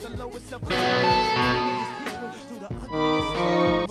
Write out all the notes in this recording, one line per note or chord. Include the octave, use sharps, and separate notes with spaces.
F#3 B3
A4
B2
D#3 B5 D6
F3 D#4 C#6